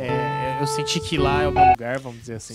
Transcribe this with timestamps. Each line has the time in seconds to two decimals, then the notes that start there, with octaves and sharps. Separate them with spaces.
0.09 C#3 A4
1.18 E1 D2 F#4
1.56 F#5 G#5 E7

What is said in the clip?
É, eu senti que lá é o meu lugar, vamos dizer assim.